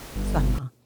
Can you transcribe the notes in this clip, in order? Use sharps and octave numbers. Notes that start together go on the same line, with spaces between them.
G1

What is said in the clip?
算吗？